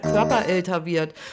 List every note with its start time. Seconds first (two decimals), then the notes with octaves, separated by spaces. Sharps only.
0.03 D#2
0.30 D4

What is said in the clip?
Körper älter wird.